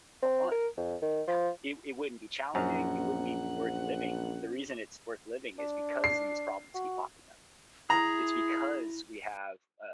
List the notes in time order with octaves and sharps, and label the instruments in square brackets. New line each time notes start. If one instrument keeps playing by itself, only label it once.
[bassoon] C4
A#4
F2
D#3
F3
[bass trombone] A#1 [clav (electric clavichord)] F#2 [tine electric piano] C#4 C5 A#5 [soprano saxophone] F#5
[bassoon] D4
[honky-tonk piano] C7
[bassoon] F#4
[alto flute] E4 [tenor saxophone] G#4 [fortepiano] A#5